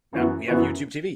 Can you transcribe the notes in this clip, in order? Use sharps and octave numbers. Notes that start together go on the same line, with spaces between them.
F#2 E3 B3 F#4
F#2 E3 B3 F#4